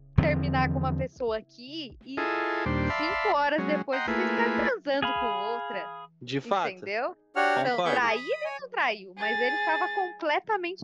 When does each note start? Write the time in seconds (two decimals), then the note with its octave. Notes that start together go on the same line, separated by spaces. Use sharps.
0.18 E2 D3 F3 C4
2.17 E4 F4 G#4 A4 D#5
2.66 D#2 A#2 G3 D4 C5
2.90 D5 E5 F5 A5 B5 C6
3.58 F#3 G#3 C#4
3.93 D#5 F#5 G5 A#5 C6
4.08 A3 A#3 E4 F4 G#4 B4
5.02 G#4 F5 B5
7.36 D4 F#4 G4 C#5 F#5 F6
7.64 B5
7.85 B3 G#4 B5 C#6 G6
8.03 G#4
8.15 B5 D#6
8.45 C#5 G#5
9.17 G#4 A6